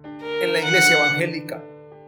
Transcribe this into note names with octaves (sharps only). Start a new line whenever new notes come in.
A#4
F#5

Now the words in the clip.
en la iglesia evangélica.